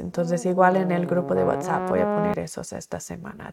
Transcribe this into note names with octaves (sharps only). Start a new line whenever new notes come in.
B3
F3
D#3
C#3
C#3
F#3
G#3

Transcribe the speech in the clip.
Entonces, igual en el grupo de WhatsApp voy a poner esos esta semana.